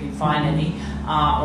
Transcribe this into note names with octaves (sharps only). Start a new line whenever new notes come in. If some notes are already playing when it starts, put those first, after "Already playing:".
E3
D4
D#3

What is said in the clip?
can find any, uh,